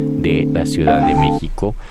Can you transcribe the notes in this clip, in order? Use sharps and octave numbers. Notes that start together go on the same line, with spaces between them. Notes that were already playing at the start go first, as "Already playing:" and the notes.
Already playing: D3 A3 C4
D3 A3 C4
D3 A3 C4 F5
G5
A5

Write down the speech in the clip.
de la Ciudad de México